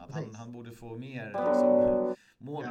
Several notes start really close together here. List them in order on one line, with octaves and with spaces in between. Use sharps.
G3 B3 F#3 D3